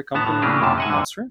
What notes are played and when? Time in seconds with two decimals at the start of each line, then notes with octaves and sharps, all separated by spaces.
0.15 A2 B3 A5 A#5
0.26 A2
0.42 C#3 E3 A#3 D4 G4 G#4
0.62 F#2 C3 A5
0.78 D#5 F#5 G#5
0.90 F2 G#2 D3